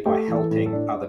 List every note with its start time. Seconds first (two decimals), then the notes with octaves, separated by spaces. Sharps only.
0.06 A3 G4
0.28 E3
0.35 A4
0.51 A2
0.66 A4
0.73 D4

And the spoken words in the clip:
by helping other